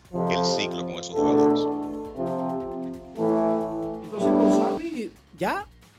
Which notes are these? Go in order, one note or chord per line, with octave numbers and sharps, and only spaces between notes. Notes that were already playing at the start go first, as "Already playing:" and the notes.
F2 C3 F3
E2 B2 A3 D4 A4
C3 F3 C4
A2 E3 A3
A2 G3 B3 D4 G4